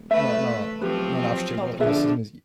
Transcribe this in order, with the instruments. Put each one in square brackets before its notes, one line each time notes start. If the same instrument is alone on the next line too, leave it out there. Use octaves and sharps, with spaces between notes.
[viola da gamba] A3 B4 [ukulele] E5
[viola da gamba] F3 F#3 C4 [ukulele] G4 B4
[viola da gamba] D3 F3 D4 [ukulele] G#4 B4 E5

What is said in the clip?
na, na, na návštěvu Na a pak otočku. zase zmizí.